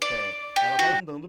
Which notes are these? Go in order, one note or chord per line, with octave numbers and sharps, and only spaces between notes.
D5
G4
F#4